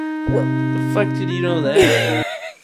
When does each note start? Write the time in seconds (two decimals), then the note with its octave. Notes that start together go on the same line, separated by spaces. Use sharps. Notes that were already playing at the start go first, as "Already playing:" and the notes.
Already playing: D#4
0.28 C3
1.30 F4
1.48 D#4
1.64 G#3
1.82 A#2
2.07 D#4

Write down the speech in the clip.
Well, The fuck did you know that?